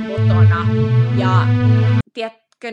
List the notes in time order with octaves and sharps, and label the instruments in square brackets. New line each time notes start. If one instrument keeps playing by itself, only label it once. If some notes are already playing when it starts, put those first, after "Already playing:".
Already playing: [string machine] A3
[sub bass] A2
G#2
G2
A#2
B2
[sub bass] A#2 [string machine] B3
[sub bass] A#2
A2
[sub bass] A2 [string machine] A3